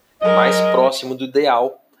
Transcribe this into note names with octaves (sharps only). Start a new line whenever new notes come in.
F#3 G#3 A#4 D#5